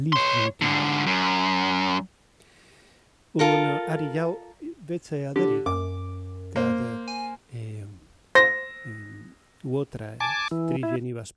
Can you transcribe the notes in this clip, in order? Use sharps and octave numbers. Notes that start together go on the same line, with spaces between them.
C#5 C6
G#2 D3
F#2
F4 A4 A#4
D3 G4
F#2 D6
A#3 C5
G#5
C5 A#6
G#5 A5 D6
E3
E4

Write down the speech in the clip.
līdzjūtībā. Un arī jau vecajā derībā, kad e, e, otrā trīsvienības